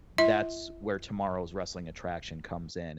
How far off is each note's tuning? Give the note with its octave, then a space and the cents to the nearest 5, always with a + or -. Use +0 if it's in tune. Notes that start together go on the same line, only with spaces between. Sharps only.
E4 +45 E5 -35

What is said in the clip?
That's where tomorrow's wrestling attraction comes in.